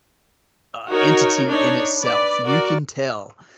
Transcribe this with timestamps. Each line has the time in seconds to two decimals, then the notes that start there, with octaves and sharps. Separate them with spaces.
0.90 D#4 F#4 A#4 C#5
1.50 D4 D#4 C#5
1.99 B4 D5
2.44 F#4 A#4 D5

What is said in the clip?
uh, entity in itself. You can tell